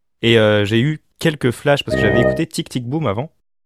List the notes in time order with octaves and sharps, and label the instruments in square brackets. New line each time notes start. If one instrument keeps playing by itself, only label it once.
[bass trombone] C2 [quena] D#5